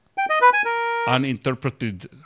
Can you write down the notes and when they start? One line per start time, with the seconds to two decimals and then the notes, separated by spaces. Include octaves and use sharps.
0.18 G5
0.30 D#5
0.41 B4
0.53 G#5
0.65 A#4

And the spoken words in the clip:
uninterpreted